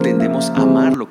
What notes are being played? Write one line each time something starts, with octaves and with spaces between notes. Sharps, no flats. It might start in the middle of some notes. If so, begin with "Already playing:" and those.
Already playing: C#3 F3 A#3
E5
C3 E3 G#3 C4